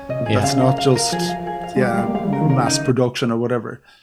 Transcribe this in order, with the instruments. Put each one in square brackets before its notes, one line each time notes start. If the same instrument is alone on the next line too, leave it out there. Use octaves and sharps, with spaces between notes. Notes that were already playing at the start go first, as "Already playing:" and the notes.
Already playing: [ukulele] C#4
[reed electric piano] C3 [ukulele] D#5
[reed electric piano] A#2
[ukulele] G#4
[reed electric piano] C3
[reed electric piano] C#3 [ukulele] F5
[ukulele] A#4
F5
A#4
[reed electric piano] F3 [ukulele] G#4
[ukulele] F5
G#4
F5
[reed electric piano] G#3
[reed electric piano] G3 [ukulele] G4
[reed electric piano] G3
[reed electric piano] G#3 [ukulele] F5
[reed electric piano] A#3
[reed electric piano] G#3 [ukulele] F5
[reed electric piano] G3
[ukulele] A#4
[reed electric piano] D#3
[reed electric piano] C#3 [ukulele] A#4
[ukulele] D#4